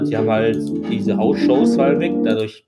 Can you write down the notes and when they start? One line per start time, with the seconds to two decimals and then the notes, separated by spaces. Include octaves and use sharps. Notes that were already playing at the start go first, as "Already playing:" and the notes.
0.01 D3
0.18 A3
0.36 D2
0.54 D2
0.71 E2
0.89 G3
1.06 G3
1.24 E2
1.41 D4
1.59 A#3
1.76 F3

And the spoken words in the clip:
die haben halt diese Hausshows fallen weg, dadurch